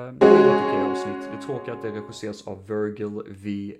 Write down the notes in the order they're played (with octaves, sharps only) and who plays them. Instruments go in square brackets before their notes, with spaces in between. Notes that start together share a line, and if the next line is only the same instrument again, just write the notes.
[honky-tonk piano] G#3 C#4 F#4 G#4